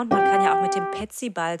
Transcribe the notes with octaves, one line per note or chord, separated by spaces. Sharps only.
G4 G5